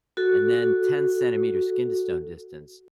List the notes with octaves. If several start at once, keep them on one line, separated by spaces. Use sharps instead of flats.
F#4 A4